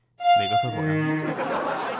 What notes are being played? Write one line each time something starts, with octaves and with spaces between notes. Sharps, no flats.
F5
D#3